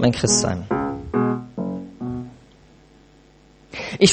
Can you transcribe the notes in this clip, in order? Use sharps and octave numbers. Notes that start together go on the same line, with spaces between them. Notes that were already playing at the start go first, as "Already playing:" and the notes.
B2 G#3
C#2
B2 G#3
F#1
B2